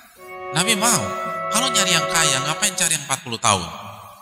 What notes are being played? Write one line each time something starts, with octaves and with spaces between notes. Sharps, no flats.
F#4 C#5 D#5
E5
E3 F#4 C#5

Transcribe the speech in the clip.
Nabi mau kalau nyari yang kaya, ngapain cari yang 40 tahun?